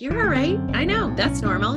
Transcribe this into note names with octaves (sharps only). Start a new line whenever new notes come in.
F#1 E3
A3
D3
C4
F#2
F#1
B1
A2
B1 C#4
A2 D4